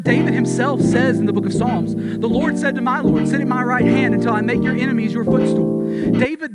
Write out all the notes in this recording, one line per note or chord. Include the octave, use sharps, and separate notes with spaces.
C3 F3 A#3 D#4 G4
A2 E3 G3 C4 F4
A2 E3 G3 A#3
F#3 A#3 D4
D3 G3 A#3 D#4
A#2 F3 A#3 D4 G4
D#3 G3 A#3
E3 A3 D4 G4 C5
A#2 F3 G#3 C4 D#4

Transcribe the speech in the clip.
David himself says in the book of Psalms, The Lord said to my Lord, Sit at my right hand until I make your enemies your footstool. David